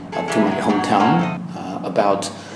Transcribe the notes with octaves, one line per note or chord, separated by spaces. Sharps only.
G#4 A4
C3 E3 G#3
F#3 G#3
G#2 B2 F#3
A#3 C4 C#4 F#5 A5
A4 C5 D#5